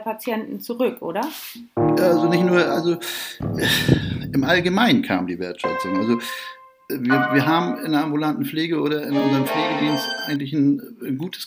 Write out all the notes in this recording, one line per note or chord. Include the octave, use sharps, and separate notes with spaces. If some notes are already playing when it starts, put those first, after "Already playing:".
A#2 D#3
D1 G#1 E2
C5
D#5 F#5 C6 D6 F#6
D#4 G#4 D5
A3 A#3 C4 A4
G6